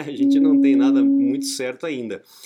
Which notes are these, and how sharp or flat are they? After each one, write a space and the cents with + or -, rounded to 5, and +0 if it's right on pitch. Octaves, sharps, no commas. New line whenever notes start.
C#4 -5